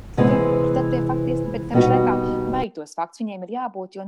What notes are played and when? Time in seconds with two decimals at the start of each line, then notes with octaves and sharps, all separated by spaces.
0.17 C3 E3 G#3 B3
1.74 B2 G3 B3 D#4 F#4